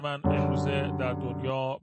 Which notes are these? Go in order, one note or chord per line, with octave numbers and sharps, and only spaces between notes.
F#2 D3 G3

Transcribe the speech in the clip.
من امروزه در دنیا